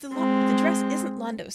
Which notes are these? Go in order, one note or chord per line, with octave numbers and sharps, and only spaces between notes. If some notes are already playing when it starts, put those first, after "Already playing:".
G#3 C4